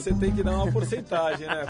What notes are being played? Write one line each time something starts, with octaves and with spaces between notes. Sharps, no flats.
G#1 G3
G#1 G#3
C2 G#3
B2